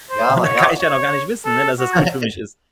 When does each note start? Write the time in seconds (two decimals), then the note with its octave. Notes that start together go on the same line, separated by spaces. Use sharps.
0.10 C5
0.44 C#5
0.78 C#5
1.46 A4
1.79 F#4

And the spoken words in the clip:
Ja, und dann ja. kann ich ja noch gar nicht wissen, ne, dass das gut für mich ist.